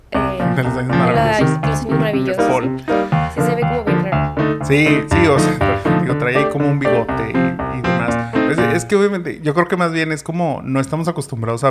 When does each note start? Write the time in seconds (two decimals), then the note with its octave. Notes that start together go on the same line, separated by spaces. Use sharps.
0.15 C2
0.39 A#2 F3
0.65 C2
0.89 A#2 F3
1.14 D2
1.38 C3 D#3
1.63 D2
1.89 C3 D#3
2.13 C3
2.38 G3 A#3 D#4
2.63 C3
2.88 G3 A#3 D#4
3.12 D#2
3.38 D3 F3 A#3
3.62 D#2
3.87 D3 F3 A#3
4.12 D2
4.37 D3 A3 D#4
4.61 D2
4.86 D3 A3 D#4
5.11 G2
5.35 D3 F3 A3 D#4
5.61 G2
5.85 D3 F3 A3 D#4
6.09 D3
6.35 A3 D4 G4 D5
6.60 D3
6.85 A3 D4 G4 D5
7.09 C2
7.34 C3 F3 C4
7.59 C2
7.83 C3 F3 C4
8.08 A#2
8.33 A3 C4 D#4
8.58 A#2